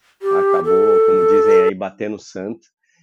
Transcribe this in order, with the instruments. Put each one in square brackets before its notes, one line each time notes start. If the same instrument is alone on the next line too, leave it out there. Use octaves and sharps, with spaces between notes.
[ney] G4
A4